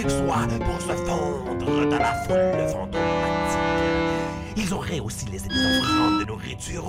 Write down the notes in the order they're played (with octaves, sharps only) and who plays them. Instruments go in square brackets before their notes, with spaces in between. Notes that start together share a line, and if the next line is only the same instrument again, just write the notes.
[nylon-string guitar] C#3
A#2
F3
F3
F2
D3
F5
F#3
D#3
[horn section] E3 D4
[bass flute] C4 [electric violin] G#6
[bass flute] D#4 [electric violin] E6